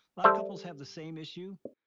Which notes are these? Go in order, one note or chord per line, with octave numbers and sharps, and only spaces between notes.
G3 A4 C5 E5